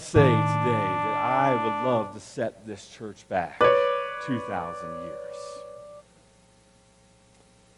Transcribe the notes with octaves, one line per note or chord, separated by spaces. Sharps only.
A2 D#3 D4
B4 C#5 D5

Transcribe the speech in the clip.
say today that I would love to set this church back 2,000 years.